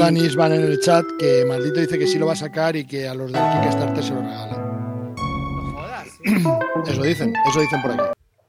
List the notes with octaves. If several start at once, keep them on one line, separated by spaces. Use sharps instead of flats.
F#4
G4
E4
B4
F#4
G3
D#3 E5 F#5 A5
A2 B3 C#4
B2
F1 C#2 C#6
E4
C5
E3
A1
B6
A#3
A5
C#6
D7
G5
B2
D5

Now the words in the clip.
Dani Isban en el chat que maldito dice que sí lo va a sacar y que a los del Kickstarter se lo regala. No jodas. Eso dicen, eso dicen por aquí.